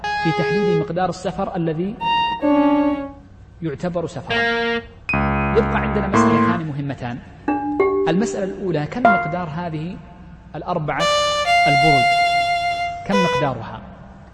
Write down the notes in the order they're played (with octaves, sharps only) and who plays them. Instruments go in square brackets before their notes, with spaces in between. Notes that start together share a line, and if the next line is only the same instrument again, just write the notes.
[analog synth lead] G#4
[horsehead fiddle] A#5
[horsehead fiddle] C#4 C#5 [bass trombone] D4
[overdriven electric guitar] A#3
[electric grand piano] C#2 D#7
A2 A#3 C6
[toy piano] D4
G4
[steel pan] F5
[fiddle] D5
F5
B4